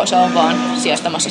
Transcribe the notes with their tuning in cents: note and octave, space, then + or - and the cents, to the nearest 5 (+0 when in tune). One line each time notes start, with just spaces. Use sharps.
B3 -10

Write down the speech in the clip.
osa on vaan sijastamassa